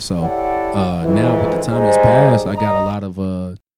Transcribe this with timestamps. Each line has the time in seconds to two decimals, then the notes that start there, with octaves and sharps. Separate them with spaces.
0.19 E4 G4 A4 C#5 D5 F#5
1.03 F2 G#2 E3
1.72 G3 G#3 D#4 G#4 C5
2.55 D#5 A#5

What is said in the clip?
So uh, now with the time that's passed, I got a lot of uh,